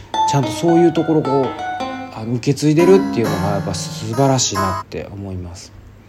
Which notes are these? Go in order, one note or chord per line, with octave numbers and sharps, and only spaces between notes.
A5
D#4
F#5
F5
A4
D#3
F#5
C4
C#2 C#3 B5
D#3 F3 C#4 D4 C#5
D#4 G#4
E4 D#5 F#5 G#5 A#5 C6